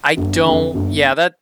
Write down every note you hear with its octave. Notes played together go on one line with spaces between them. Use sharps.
G1
F2 D3
G1